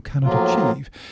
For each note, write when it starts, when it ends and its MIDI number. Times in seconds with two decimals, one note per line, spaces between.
0.24 0.71 45
0.24 0.71 53
0.24 0.71 54
0.24 0.71 58
0.24 0.71 65